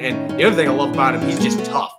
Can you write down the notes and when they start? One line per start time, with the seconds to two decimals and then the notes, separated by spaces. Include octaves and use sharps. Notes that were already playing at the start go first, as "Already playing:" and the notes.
Already playing: D#3
0.10 A2 C#4 D#4
0.29 C#4 D#4
0.39 E3
0.48 D4 E4
0.66 A2 D4 E4
0.93 E3
1.21 B2 C#4 D#4
1.39 G#3 A#3
1.49 B2
1.58 A3 B3